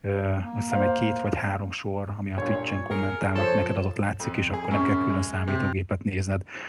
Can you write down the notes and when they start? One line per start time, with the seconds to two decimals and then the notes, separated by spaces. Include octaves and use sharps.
0.43 A#3
0.72 C5 F5
2.38 G2 A#2 C#5
2.91 G#4 A#4 C#7
3.36 F3 A4 C5 C#5
4.20 F2
4.54 G#4
4.71 F#2
5.09 G#3
5.48 C3